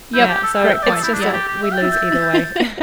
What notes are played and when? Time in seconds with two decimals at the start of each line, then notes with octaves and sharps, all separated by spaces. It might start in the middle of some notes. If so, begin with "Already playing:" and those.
0.13 E4 G6
0.28 G4 G6
0.43 A4 E6
0.53 A4
0.63 G5
0.73 E5
0.83 D5 A6
0.93 A4 A6
1.03 E4 G6
1.13 D4
1.22 E4
1.33 G4
1.48 G4
1.63 E5
1.72 G5
1.77 A6
1.83 E5
1.92 G6
2.08 A6
2.22 G6